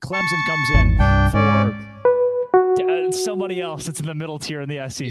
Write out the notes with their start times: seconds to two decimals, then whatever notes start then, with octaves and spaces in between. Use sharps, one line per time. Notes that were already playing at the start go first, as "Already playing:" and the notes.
0.13 A5 C#6
0.74 G#1 E2
0.99 C2 G2 D4 G5
1.34 G#2 C#4 D5
2.05 B4
2.54 F#4